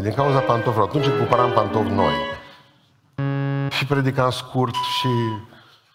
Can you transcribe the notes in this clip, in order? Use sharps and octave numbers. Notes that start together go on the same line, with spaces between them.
D#4 B4 C5 G5
D#4
D#3 B3 D4 G#4 E5
F4 G4 B4 D5 G5
A#3 D4 G#4
C#5 B5
C#3
B5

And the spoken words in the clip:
Din cauza pantofilor. Atunci când cumpăram pantofi noi. Și predicam scurt și